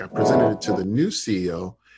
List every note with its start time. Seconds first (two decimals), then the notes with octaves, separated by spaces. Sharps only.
0.12 D3 E3 F#3 G#3 A3 B3
0.64 F3 F#3 B3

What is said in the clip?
I presented it to the new CEO,